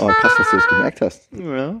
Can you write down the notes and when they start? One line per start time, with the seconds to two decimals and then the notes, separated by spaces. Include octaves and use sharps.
0.09 A4
0.24 B4
0.35 A#4
0.46 A4
0.57 A#4
0.67 B4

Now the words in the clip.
Aber krass, dass du das gemerkt hast, Ja.